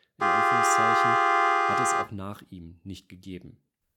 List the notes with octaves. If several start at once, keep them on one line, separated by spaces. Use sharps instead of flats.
F4 G4 G#4